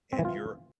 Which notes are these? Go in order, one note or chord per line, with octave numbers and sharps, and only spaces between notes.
C4
E3
F4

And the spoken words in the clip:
And you're